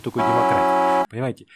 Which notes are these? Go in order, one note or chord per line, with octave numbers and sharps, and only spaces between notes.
F#3 C#4 E4